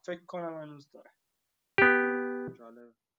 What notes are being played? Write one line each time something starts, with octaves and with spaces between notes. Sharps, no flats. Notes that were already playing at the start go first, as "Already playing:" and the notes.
B3 G4